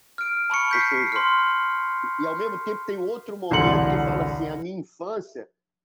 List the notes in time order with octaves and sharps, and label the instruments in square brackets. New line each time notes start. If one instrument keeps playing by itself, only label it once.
[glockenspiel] F6 D7
A5 B5 C#6 C#7
G6 B6 C7
C6 F6
[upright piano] E1 C2 D3 C6 C#7 F#7